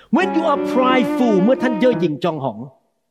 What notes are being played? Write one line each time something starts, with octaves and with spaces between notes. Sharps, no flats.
G3 C#4
F#3 D4
F3
D#4
E3